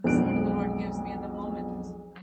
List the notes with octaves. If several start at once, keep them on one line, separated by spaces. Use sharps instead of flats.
B1 F2 G#3 D4 F#6 D7